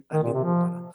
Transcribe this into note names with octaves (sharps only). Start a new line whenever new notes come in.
D#3
A#2
C3
F3